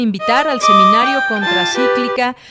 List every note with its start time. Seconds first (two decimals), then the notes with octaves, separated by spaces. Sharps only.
0.20 D#5
0.61 D#5 D6
1.03 G5
1.42 F4 A5
1.73 G4 B4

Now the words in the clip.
invitar al seminario contracíclica